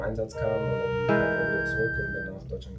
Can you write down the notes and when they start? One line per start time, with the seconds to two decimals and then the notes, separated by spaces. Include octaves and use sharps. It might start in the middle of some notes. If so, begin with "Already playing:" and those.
0.34 A#4 D#5
1.08 E3 G#3 B4 G6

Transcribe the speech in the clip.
Einsatz kam und dann kam ich auch wieder zurück und bin dann nach Deutschland